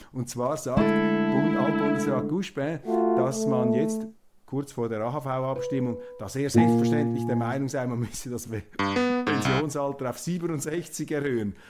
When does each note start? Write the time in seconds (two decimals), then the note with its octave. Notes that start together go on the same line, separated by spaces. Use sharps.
0.77 D3 G#3 A3 E4 A4
2.85 A3 F4 F#4
3.30 A3
5.56 B4
6.54 A#2 A#3 G#5
8.79 G2
8.96 B3
9.27 G#2
9.45 C2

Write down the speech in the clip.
Und zwar sagt Bund, Altbundesrat Guspin, dass man jetzt kurz vor der AHV-Abstimmung, dass er selbstverständlich der Meinung sei, man müsse das Pensionsalter auf 67 erhöhen.